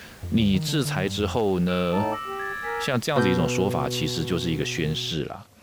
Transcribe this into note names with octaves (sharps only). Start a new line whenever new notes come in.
F2
D2
D#3
D3
D3
G2
F2
E6 D7
A2 D#4 A5
D6 E6 A#6
G4
G#6 A6
A#4 G#5 A#6 B6
B2 G6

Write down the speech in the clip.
你制裁之后呢，像这样子一种说法，其实就是一个宣誓了。